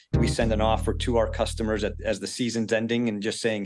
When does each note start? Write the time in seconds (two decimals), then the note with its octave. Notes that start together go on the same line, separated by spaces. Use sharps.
0.14 C#2 C3 D#3
0.41 D#1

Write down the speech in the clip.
we send an offer to our customers at, as the season's ending and just saying